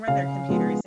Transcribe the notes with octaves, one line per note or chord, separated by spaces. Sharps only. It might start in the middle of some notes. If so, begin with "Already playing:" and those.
C#3 F5
F3 G#3 B3